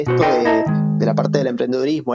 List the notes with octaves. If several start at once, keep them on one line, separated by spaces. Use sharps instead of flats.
B2 F#4 C5
D#4 F4 A4 B4 D#5 G5
E4 D#5 E5 A5 A#5
D#3 G#3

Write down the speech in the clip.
esto de, de la parte del emprendedurismo,